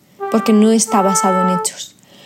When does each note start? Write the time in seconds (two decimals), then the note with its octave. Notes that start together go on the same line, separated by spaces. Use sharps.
0.21 G4
0.88 A4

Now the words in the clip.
porque no está basado en hechos.